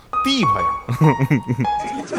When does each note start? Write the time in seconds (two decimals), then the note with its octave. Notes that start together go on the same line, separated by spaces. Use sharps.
0.13 D#6
0.43 C#6
0.59 C#6
1.04 A#5
1.65 G#5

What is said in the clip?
，deep 呀。